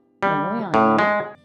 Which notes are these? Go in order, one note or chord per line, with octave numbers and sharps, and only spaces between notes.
G3
A2
G#3